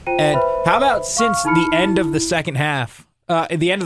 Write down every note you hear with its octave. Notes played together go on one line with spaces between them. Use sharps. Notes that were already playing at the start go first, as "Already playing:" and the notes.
F4 C5 G5 D#7
B4 C5 E5 B5
F5 C#6 F6
D#4 E4 A5 B5 F6 C#7
E4